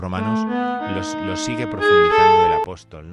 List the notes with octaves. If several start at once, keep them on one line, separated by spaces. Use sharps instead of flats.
A3
B3
D#4
G#4
A4